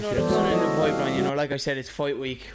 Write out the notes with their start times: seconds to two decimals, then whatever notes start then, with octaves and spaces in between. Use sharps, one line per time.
0.17 E3 G3 B3 A4 C5 D5
0.30 G#3 F#4 C#5
0.50 E4 A4 D#5
0.82 G4 F5
1.14 G3 F#4